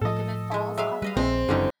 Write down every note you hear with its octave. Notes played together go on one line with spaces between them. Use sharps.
A2 F3 A4 D#5
G#3 E4
F#3 G#3 E5 F5
G3 B4 D#5 F5
A#1 G#3 C4
F#1 F#2 D3 E3 G3 C#4 D#4